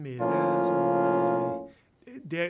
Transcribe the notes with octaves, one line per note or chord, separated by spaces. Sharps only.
A2 F3 A#3 C#4 F4